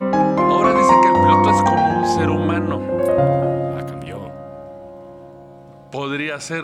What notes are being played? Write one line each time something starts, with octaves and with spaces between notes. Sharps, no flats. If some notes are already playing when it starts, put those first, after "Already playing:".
Already playing: G3 C4
D#3 G#5
F4 C6
C4 C#6
C6
F3 A#5
G2 A#5
C#6
F4
A#5
A#3 G5
G5
F3 G#5
G#5
G2
D#4
C4
F3 C5
C#5
D#5
C#3 F5
F4 D#5